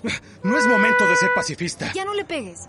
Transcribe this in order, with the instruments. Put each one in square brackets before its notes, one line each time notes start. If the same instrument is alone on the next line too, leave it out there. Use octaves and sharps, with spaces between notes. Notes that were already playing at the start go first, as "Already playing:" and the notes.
[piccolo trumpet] B4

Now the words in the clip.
No es momento de ser pacifista. Ya no le pegues.